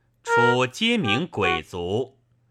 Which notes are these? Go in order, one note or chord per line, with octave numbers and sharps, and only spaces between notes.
A#4
G4
F#4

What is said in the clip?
初皆名鬼族，